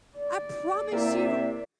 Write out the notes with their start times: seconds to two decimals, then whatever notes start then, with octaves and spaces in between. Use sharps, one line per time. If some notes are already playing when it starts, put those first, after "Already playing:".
0.17 D5
0.92 C3 A#3 E4 A#4 E5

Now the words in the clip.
I promise you.